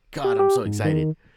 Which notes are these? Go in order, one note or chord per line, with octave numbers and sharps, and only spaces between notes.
G4
G4
G#2
D#3